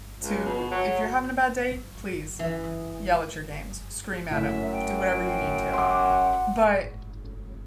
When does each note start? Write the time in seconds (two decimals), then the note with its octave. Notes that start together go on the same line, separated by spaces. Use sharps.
0.22 C#2
0.45 B2
0.71 F#3
2.39 E3
4.31 F#2 A2 E5
4.72 G5
5.74 F#5 C6 D6